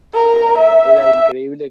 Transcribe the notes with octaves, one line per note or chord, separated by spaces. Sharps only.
A#4
E5
E5